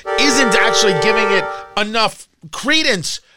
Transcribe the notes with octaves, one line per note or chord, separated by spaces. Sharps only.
G4 A4 A#4 D5